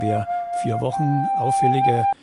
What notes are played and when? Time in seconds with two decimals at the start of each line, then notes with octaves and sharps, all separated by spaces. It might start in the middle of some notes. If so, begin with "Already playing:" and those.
Already playing: F5
0.88 F5
0.92 G5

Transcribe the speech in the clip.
wer vier Wochen auffällige